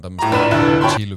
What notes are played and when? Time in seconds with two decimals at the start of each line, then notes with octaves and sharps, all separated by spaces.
0.19 A2 A#5
0.32 A#1 B4 B5 E7
0.51 F1 D2 E4 F#6
0.81 C#5 G5 A5 B5 C6